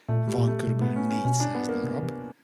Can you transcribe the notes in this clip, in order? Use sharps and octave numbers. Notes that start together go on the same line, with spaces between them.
A#2 A3
G3
A#2
A3
B2
B3
C#4
C#4
B2 C#4
D4
B3
A#3
C3
C3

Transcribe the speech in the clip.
van kb. 400 darab,